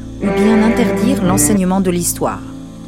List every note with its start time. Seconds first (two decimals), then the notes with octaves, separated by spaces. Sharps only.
0.22 E3 G3
1.17 A#2 D3